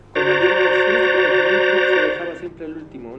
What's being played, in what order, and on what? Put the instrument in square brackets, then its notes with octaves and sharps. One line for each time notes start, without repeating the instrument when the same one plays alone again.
[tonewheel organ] F#4 C5 D5 A#5